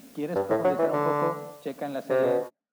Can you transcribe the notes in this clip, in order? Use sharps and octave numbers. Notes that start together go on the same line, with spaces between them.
G2
A2
F#3
E3
D3
C3
B2